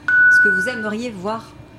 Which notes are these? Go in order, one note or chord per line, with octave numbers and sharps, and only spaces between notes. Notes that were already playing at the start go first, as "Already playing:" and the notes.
F#6